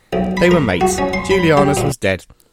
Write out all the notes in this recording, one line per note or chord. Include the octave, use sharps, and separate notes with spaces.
B1
B5
A#4
F#4
C#4
C6
B5
G4
A#2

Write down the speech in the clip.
They were mates. Julianus was dead.